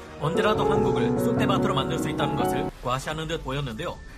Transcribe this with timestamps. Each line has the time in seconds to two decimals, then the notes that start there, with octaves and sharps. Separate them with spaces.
0.23 B4
0.35 F#3 A4
0.55 C#2
0.60 G#4
0.65 A4
0.75 B2
0.96 B3
1.16 F#3
1.37 C#2
1.57 F#3
1.78 E2
1.98 D#3
2.18 A3 G#5
2.39 F#3 F#5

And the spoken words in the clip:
언제라도 한국을 쑥대밭으로 만들 수 있다는 것을 과시하는 듯 보였는데요.